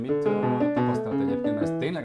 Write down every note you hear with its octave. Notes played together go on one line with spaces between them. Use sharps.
D3
G#3
B2
D4
B2
A3
C#3
B3
D4
E3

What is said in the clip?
mit tapasztalt egyébként, mert ez tényleg